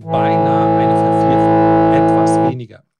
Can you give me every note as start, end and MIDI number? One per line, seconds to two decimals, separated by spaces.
0.03 2.48 45
0.03 2.48 52